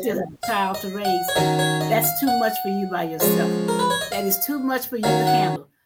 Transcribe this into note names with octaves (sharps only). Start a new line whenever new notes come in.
F5
D#5
F#5
C#5
D#3 F#3 C#4 D#5
C#5
D#5
F5
F#5
F3 G#3 C#4
A#4
B4
C#5
D#5
F5
D#3 F#3 C#4 F5
F#5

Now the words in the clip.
still have a child to raise. That's too much for you by yourself. That is too much for you to handle